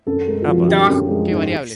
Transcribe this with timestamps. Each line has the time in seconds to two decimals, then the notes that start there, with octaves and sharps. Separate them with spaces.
0.07 F#2 A4
0.27 G#3 A#4
0.42 F4
0.48 F3 F#4
0.68 D3 G4
0.89 F#2
1.09 G#3
1.30 G#2